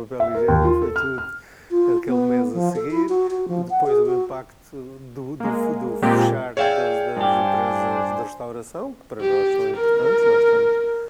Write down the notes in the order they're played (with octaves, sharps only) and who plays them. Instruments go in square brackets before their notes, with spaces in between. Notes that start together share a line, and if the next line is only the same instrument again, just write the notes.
[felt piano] E5
A#4
D#2
F4
A4
F6
F6
[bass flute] F4
B3
F3
A4
E4
F#4
F#4
F3
F#5
G#4
F#4
[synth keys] G#3 A#3
A#2 G#3 C4 G4
[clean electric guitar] G#4 D5 E5 [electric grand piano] C#5 F5 G5
[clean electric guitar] G2 G4 [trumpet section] D4 C5 G#5
[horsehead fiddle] G4
A#4